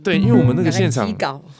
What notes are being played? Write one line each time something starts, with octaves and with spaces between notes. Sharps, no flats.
G3
B2
B3
A#2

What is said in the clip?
对，因为我们那个现场，